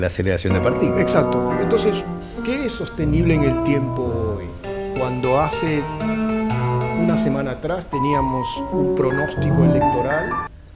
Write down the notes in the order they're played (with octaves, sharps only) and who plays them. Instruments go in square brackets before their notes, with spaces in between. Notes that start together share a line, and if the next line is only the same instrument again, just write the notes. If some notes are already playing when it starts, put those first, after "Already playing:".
[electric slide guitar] F#2 A#3 C#5 [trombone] B2
[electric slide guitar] F3 D4 G4
[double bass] A#3
B1
E4
B2
F2
[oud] G3
A4
A4
A#4
D#3
A3
A4
B2
A3
E2
[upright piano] B5
A#5
C#4
F#3
G#6
F#1
E2
D4
A5
A6
D6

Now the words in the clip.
la aceleración de partículas. Exacto. Entonces, ¿qué es sostenible en el tiempo hoy? Cuando hace una semana atrás teníamos un pronóstico electoral